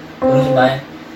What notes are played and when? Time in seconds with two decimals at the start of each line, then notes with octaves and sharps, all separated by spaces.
0.22 C4
0.42 C4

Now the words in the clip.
kurang sembahyang.